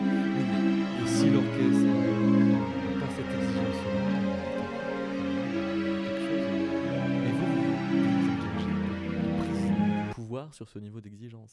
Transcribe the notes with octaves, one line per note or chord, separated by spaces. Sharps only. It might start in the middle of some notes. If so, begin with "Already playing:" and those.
Already playing: C#3 G3 C4 E4 G5
E5
A#2 G#3 C#4 E4 C#5
C5
F2 C#3 G3 C4 A#4
C5
C#3 G3 A#3 C#4
C#3 G3 C#4 E4 C#5
C3 E3 G3 C#4 E4 G5
F2 E3 G3 A#3
G#2 F3 G#3 G#5